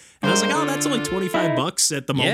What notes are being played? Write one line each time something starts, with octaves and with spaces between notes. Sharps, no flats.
G2 G#3 A#4 C5
D3 F4 A4
D#4 E4